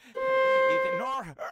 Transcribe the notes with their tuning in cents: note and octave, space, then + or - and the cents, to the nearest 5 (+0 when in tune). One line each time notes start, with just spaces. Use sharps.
C5 +15